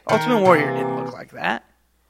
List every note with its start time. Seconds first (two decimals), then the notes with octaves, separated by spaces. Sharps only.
0.09 D#3 A#4
0.45 C3 E3 A#3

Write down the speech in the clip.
Ultimate Warrior didn't look like that.